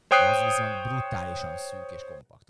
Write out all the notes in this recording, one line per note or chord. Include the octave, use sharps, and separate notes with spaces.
C5 C#5 G5 D#6 F#6 C7